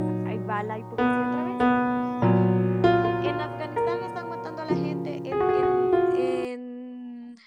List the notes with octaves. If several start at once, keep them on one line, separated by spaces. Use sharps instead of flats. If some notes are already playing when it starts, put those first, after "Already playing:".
Already playing: A#2 F#3 D#4
B3
B3
A#2 F#3
F4
F4
F4
A#4
C#3 F3
G#4
F#4
G#4
F#4
F4